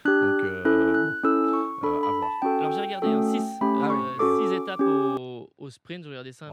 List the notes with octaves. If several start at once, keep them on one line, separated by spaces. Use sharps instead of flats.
D4 G4 F#6
C#4 E4 A4 F#6
F#6
C#4 E4 A4 E6
C#6
D4 A4 B5
B5
A5
C#4 F#4 A4 G5
A3 C#4 F#4 A4
A3 C#4 G4 B5
C#6
C#4 F#4 A4 D6
C#4 G4